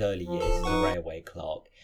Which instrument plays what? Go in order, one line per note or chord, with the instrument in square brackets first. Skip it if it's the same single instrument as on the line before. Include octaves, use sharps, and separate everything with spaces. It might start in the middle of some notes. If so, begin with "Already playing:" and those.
[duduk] F3
[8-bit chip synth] A4 A5
[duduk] D#4 [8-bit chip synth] B4 F#5 C#6